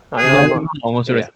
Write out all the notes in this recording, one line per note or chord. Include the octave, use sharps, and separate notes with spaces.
G#4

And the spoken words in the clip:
ああれはまあ、面白いです。